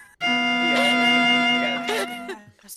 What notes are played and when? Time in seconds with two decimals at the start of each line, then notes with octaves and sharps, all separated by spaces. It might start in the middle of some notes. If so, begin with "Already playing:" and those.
0.22 B3 F5